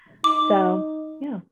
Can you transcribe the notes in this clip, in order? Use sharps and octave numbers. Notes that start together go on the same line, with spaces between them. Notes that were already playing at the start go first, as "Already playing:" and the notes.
D#4 D6